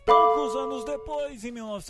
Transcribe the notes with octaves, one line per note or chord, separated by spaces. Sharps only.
A4 F5 B5 D6